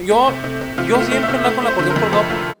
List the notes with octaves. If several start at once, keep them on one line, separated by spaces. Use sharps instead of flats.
A3
C3
C3
C3
C3 F4
A3
F4
A3
E5
C3
A3
A3
C5
D3
A#4
F2
F2 A4
A3 F4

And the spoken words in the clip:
Yo, yo siempre andaba con el acordeón colgado